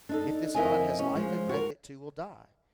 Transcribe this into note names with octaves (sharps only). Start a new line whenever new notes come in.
D4 D#4 A4
F2 E4 A#4 D#5 F5 G#5
C#4
F3 G#3
F#4 A#4